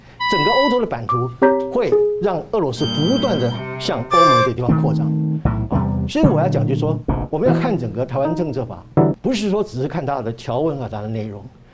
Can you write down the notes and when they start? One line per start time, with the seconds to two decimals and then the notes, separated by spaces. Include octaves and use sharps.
0.20 B5
1.09 D6
1.42 C4 G4 C#5 A#5 G6 B6
1.92 G#4
2.78 G2 A#2 G6
3.55 C3
4.12 C5 D6 A6
4.68 D#3 A3 C4
5.45 B1 A2 E3
5.72 E2 C3 G3 B3
6.23 A#2 D3 F#3 A3
7.08 F1 A#1 G#2
7.46 B2 E3
8.25 D#4
8.97 D3 E3 F#3 G3 B3 E4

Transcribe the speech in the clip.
整个欧洲的版图会让俄罗斯不断的向欧盟的地方扩张啊。所以我要讲就是说，我们要看整个台湾政策法，不是说只是看它的条文和它的内容。